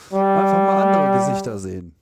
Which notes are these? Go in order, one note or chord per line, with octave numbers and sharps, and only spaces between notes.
G3